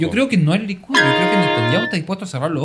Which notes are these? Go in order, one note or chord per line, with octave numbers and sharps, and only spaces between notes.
D#4 F4 G#4 A#4 C#5 B5 G6 G#6